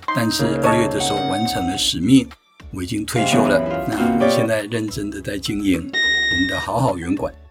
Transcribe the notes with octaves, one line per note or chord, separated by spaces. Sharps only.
D#4 C6
C#3 A#3 C#4 D#4
C3 C#5 D#5 A5
F#5
G#2 C3 F5
F#2 E3 B3
E4 F4
B2 A#3 C4 F4 F#4
B2 G4 C#5 D5
A#6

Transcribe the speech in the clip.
但是二月的时候完成了使命，我已经退休了。那我现在认真的在经营我们的好好园馆。